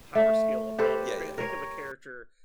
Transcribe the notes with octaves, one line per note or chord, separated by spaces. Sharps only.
A3
G4 A4 B4 C5
A#4 C#5